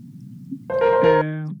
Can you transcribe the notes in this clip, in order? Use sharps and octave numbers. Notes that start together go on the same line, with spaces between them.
C5
A#4
C5
A#4